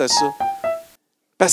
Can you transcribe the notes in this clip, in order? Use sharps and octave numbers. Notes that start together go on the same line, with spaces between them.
A#5
G#5
G5
E5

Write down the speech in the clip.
à ça. Parce